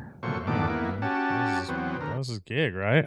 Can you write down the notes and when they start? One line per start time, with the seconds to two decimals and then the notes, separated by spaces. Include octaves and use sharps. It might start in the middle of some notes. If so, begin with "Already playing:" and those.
0.23 A#2 F#3 A3 C5 C#6
0.47 E2 G2 D#3 B3 A4 D6
0.68 A#3 B3 E4
1.02 C#4 F#4 G4 A5
1.69 E2 F#3 B3 C4
2.01 D3 A#4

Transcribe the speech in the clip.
I don't know, man. That was his, that was his gig, right?